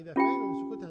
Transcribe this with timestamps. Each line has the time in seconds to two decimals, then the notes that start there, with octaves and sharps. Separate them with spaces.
0.16 C#4 F4 G4 G5